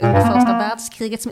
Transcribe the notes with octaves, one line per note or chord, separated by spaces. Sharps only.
A#2
G2
A#3
B3
A#3